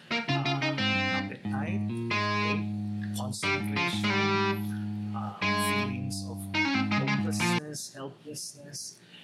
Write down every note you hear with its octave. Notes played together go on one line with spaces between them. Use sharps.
A#3
C#3 F4
C#3 F4
C#3 D#4
G#2 C4
G2
G2
G#2
G#2
A#2
G#2 G#3
G2 G3
G#2
F3
G#2
G#3
G3
G2 G#3
D#4
C#4
G#2 C4
G#3
C#3
G#3
G#2
A#2 F3